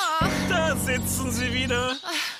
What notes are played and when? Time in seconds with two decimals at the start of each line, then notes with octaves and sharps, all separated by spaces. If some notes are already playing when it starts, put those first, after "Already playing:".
0.21 F#1 D#2 B2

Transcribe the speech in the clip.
Oh. Da sitzen sie wieder.